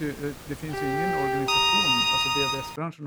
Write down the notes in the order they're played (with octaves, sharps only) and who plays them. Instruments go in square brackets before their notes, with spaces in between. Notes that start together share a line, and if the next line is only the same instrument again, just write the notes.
[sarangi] G4
[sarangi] A#5 [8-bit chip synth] D#6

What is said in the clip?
ju, det finns ju ingen organisation, alltså VVS-branschen